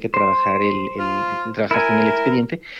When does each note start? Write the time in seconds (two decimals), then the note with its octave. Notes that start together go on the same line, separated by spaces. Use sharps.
0.14 C5
0.99 F4
1.71 E4 A#4 G#5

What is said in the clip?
que trabajar el, trabajarse en el expediente,